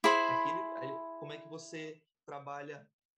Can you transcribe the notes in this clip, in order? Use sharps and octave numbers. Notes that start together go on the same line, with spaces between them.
E4 G#4 C5 B5